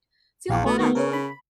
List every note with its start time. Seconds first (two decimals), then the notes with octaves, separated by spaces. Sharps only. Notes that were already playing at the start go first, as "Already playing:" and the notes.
0.49 A#1 E2 F5 G5
0.66 A3 B3 F#4
0.79 D#3 B3
0.95 C#3 A#4 B4 C#5
1.13 B5